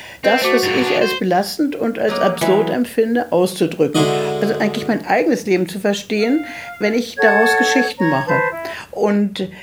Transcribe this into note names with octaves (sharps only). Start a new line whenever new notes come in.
C4 B4 C5 D#5 G6
A3 F#4 C5 D6
G2 A#2 A6
D4 G#4
C5
F#3 G#3 A#3 C#5
E3 F#3 G#3 E5 G#5
D3 G#3 E4 F#4 D#5
F5
A4 C#5 F#5 G#6
C#5 A#5
B4 C5 A5
E4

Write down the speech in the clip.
das, was ich als belastend und als absurd empfinde, auszudrücken. Also eigentlich mein eigenes Leben zu verstehen, wenn ich daraus Geschichten mache. Und